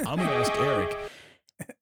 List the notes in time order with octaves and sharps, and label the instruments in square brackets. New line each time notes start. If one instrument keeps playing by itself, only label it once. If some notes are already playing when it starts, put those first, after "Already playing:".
[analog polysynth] G#4 D#5 E5 G5 C#6 D6